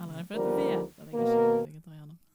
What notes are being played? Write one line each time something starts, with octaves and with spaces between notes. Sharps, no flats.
D#2 D3 F3 G3 A#4
B2 A#3 A#4